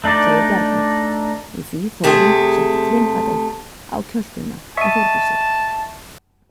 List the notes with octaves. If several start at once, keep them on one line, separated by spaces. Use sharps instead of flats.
A3 D4 D#4 D5
C3 A3 G#4
D#5 E5 A5 C#6 B6 D#7